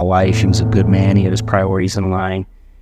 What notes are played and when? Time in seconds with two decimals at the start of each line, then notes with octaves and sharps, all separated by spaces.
0.17 E2 A2